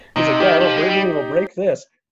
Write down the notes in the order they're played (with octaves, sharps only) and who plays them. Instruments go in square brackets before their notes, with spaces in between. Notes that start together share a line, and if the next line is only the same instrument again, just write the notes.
[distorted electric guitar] C3 [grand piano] D#4
[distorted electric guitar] D#3 [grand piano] G4
[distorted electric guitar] D#3
F3
G#3
G3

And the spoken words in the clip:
he's like, "Yeah, it'll hurt me and it'll break this,